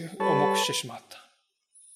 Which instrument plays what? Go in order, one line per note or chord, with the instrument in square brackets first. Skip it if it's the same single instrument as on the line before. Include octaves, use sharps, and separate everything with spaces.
[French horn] G3 [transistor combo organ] A4 C#5 A5 [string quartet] B4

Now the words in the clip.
重くしてしまった。